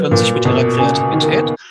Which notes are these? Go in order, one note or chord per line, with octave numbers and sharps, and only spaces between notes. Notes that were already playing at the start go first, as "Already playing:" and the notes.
Already playing: B4
A#2 A#4
F#4
B2
A#4
C#3 G#5
G#5
D#3
A#4